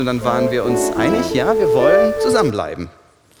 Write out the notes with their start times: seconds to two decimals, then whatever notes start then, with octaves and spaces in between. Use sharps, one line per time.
0.20 A3 C5
0.64 G#3 A3 C#4 D4 E4 F#4
0.95 F2 E4
1.31 A4
1.78 F4 G4 D5
2.18 A4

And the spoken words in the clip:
Und dann waren wir uns einig, ja, wir wollen zusammenbleiben.